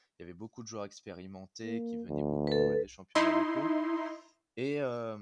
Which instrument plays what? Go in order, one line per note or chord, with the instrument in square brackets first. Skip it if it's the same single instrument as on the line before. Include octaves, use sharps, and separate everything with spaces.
[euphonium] A#3
D2
[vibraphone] A4 B4
[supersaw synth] D#4 E4 C6